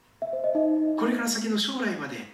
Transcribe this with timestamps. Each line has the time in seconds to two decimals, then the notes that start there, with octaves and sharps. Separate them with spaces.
0.22 E5
0.33 C5
0.44 D#5
0.55 D#4